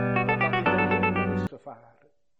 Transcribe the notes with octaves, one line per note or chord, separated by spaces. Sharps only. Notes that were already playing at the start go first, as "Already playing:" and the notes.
Already playing: B2 G3 B3
F#4
A4
G4
F#4
G2 F#3 B3 D4 A4
A4
A4
A4
G4